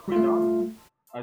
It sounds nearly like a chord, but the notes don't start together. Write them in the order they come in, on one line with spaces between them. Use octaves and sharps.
G3 F4 A3